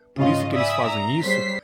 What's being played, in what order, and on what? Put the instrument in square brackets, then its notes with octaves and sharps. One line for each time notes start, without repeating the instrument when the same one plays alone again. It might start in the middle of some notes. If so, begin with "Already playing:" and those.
[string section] G#2 C#3 F4 D#5
D5 E5 G#5 B5 D#6 E6
A#5
C#3 G3 C5 B6 C7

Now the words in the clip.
Por isso que eles fazem isso?